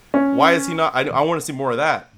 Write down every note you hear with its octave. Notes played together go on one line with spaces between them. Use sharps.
C#4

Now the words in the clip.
why is he not? I, I want to see more of that.